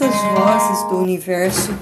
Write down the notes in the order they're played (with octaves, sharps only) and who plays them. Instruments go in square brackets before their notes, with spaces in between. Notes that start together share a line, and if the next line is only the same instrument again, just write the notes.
[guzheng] G#3
G#3
G#3
A#3
G#3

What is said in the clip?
as vozes do universo